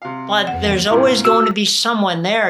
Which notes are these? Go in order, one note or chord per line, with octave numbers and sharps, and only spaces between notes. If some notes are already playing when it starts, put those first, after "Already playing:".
C3 F5
F#5
C2 G2 A#2 E4
F#4 E6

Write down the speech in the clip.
But mm-hmm. there's always going to be someone there.